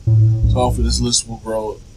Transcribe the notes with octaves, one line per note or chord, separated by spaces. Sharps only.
A2
B1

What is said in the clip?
So hopefully this list will grow